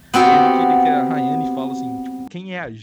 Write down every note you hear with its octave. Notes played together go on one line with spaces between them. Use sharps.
B3 C4 F#4 G4